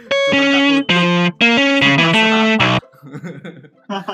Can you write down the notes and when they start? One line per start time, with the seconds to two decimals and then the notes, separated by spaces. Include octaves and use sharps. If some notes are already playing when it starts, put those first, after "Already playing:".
0.12 C#5
0.33 C#4
0.90 F3
1.41 A#3
1.57 C#4
1.82 C#3
1.98 E3
2.14 A3
2.60 B1